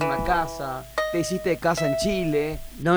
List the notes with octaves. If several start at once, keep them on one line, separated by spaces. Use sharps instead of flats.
E3
D#5
E5